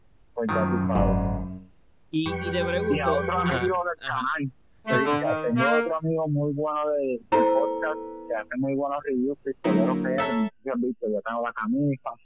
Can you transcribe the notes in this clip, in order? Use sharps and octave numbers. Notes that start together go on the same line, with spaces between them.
F#2 D#3 F3 F#3
G1 D2 G#2
F2 G3 G4 B4 G5 C#6
A3
D3
D#3
A#3
B3 E4 A4 C5 A#5
D3 F#3 A#3 D#4 E4
A4 C#5 E5 A#5